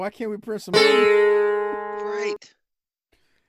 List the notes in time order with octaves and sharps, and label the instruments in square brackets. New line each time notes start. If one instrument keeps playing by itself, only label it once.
[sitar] G#3 A4